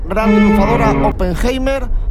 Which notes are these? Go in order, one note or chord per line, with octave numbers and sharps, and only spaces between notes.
G#3 A4
D#2 C#3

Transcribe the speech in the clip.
Gran triunfadora Oppenheimer.